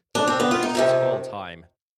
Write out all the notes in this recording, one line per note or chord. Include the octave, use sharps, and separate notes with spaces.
D4
C4
B3
F4
D#4
F2 C3 D#3